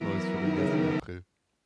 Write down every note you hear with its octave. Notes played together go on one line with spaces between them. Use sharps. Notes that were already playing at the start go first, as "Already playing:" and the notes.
Already playing: E3 F#3 B3 E4 A#4
D#3
C#3
D#3